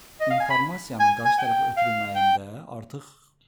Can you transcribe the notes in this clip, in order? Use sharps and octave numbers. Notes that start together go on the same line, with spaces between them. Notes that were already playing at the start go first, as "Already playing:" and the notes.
D#5
F5
G#5
B5
G#5
G#5
G5
F5
G5